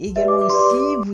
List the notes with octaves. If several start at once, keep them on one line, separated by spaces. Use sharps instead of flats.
G4 B4 D5 E5
D6
D6
G4 B4 D5 C6
D6